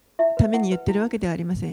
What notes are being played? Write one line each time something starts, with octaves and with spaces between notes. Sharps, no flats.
E4 E5
B4
E4 F#5
B4
E4